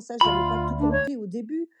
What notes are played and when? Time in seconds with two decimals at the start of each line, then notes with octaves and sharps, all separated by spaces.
0.21 D2 F4 B5
0.79 D4
0.91 C#5